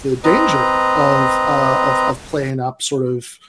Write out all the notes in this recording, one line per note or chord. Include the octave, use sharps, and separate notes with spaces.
C4 B4 D#5 A#5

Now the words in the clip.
the danger of, uh, of, of playing up sort of